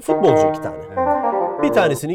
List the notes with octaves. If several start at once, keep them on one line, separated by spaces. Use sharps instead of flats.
D#3
D#3
C4
D4
C4
A#3
G3
F3
D3
A#2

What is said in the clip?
futbolcu iki tane. Evet. Bir tanesini